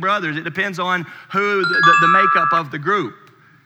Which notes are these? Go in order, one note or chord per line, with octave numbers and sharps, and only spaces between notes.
F6
G#6
D6
E7
E6